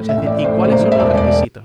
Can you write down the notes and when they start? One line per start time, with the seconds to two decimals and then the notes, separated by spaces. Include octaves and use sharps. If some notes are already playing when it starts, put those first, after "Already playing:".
Already playing: A2
0.09 E5
0.18 A1
0.26 D5
0.44 A2 C5
0.64 D5
0.72 A#3 C5
0.92 E5
0.99 E1 D5
1.17 D5